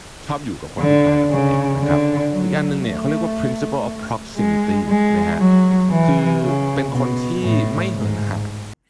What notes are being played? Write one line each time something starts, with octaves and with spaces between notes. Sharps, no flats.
D3
C#3
D3
F#3
A3
G#3
G#3
F#3
E3
C#3
B2
A2
G#2